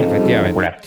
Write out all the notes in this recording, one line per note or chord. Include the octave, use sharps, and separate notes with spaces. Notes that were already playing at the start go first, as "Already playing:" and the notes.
Already playing: C#3 F3 C4 D#4 A4